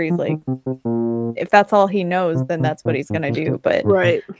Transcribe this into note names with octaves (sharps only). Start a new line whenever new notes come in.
F3
D#3
C3
C3
A#2
C3
C3
A#2
G#2
A#2
C3
G#2
A#2